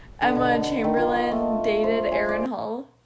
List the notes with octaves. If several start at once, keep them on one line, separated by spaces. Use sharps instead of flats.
D3
B2
A4
D#3
F4
D#5
A3
C5
G#4
D5